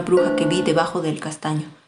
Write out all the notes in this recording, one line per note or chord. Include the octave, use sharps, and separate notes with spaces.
E3 A3 D4 C5